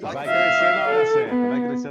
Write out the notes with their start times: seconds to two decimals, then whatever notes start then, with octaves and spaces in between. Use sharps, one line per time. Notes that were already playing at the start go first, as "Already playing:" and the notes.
0.28 E5 F5
0.89 A4
1.29 B3